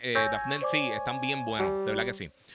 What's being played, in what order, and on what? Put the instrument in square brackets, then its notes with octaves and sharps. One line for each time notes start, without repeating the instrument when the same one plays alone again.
[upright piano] C#5 [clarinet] G#5 [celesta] E6 G6 A#6
[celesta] C5 D5 D6 [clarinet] G#5
[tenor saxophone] G3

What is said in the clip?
Eh, Daphne, sí, están bien buenos, de verdad que sí.